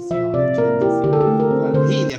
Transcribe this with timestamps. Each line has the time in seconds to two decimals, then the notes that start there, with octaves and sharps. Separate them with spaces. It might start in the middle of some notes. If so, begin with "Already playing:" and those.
Already playing: F4
0.11 F3 E5
0.34 C3 D5
0.58 A#3 A#4
0.81 E4 G4
1.04 D3 G4
1.13 A4
1.21 G4
1.27 A3
1.40 A#4
1.51 C4
1.74 D3 C5